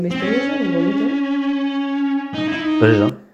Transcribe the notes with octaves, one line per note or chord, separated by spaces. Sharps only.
C4
C#4
D#4
E4
D#4